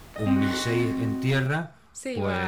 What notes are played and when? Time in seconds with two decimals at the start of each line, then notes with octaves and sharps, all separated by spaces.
0.16 D#5
0.26 C4
0.36 F#4
0.46 F#4
0.56 F#4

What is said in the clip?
un 1006 en tierra, Sí, pues